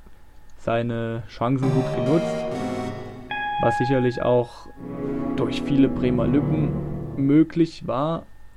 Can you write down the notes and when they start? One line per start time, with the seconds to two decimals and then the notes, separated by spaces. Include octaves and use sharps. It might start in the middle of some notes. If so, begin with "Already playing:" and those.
1.63 A1 F#4 G4 D#5
2.06 A#3
2.51 G#2 C3 B3 F#4
3.31 G#5
4.78 B1 C#3 E3
5.90 D2 A#2 F#3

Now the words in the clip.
seine Chancen gut genutzt. Was sicherlich auch durch viele Bremer Lücken möglich war.